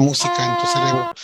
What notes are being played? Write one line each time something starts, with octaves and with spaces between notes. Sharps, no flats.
F4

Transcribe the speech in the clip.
música en tu cerebro